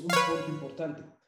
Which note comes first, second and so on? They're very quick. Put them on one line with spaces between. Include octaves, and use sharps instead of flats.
F5 C#5 B4